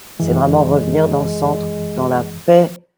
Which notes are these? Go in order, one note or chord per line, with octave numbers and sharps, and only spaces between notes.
F#2 E3 G#3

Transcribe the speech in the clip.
c'est vraiment revenir dans le centre, dans la paix,